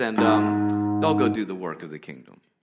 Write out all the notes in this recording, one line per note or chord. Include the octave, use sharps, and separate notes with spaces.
G#2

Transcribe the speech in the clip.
and um, they'll go do the work of the kingdom.